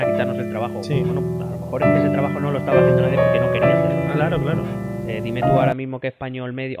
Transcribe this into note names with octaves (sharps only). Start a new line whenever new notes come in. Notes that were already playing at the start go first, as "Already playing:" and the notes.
G#2 F3 D5 E5
E2 B2 F#3
G2 D3 F#3 D5 E5
E2 B2 F#3 C5 D5
C#5 D#5
F2 C#3 E3 D5 E5
C2 A#2 F3
D2 C#3 E3 D#5 F5